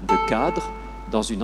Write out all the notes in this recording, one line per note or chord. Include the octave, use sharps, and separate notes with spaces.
A4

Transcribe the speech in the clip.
de cadre dans une